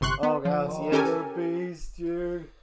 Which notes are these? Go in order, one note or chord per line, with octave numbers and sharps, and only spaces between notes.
G1 C3 C6 C#6 F#6
B3
F3
C#4 G4 A4 A#4 G#5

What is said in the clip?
Oh, guys, Oh, yes, they're beasts, dude.